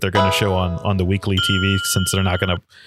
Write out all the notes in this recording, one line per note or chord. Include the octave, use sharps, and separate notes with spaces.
G#4 B4 E5
F6 F#7 G7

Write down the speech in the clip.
they're going to show on on the weekly TV since they're not going to